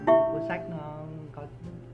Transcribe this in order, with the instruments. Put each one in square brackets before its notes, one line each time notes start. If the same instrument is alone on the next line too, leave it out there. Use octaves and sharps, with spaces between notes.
[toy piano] E4 G4 E5 C#6